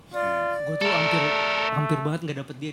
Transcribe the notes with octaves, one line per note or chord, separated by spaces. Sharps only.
F4 D5
A3 A4 A#4